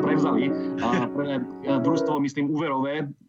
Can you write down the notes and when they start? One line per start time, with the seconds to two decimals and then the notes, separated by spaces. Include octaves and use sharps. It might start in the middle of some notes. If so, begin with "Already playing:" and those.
Already playing: C#3 F#3 D#4 F#4
0.10 C#4
0.42 C#4
0.50 D#4
1.67 C#4 E4
1.84 B4
1.95 A#4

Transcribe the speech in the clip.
prevzali. A prvé družstvo, myslím, úverové,